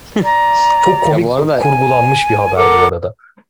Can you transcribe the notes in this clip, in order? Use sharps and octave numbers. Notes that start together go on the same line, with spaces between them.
D5 A#5
G#5
A4 A#4 F#5 D6